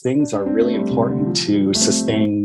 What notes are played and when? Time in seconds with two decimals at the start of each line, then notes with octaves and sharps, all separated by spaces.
0.20 D4
0.33 D4
0.46 C4
0.60 A3
0.74 G3
0.91 C3
1.09 D3
1.27 F3
1.54 G3
1.75 A3
1.81 C4
2.08 A3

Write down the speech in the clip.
things are really important to sustain